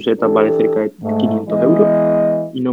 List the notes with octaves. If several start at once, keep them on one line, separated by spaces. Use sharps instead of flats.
E3 D4 G4 A4
G#2 A3
E3 G#3 B3 D#5